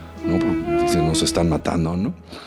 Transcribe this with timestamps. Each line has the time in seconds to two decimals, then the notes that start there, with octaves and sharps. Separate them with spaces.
0.20 E4
0.67 F4
1.13 E4